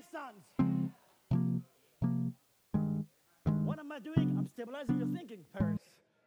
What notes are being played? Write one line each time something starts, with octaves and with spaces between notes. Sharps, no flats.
C#3 F3 G#3 C4
C3 F3 A#3
C3 F3 A#3
G2 D#3 G#3
G2 D#3 G#3
C#3 F#3 B3 D4
C#3 F#3 B3 D4
A2 E3 G#3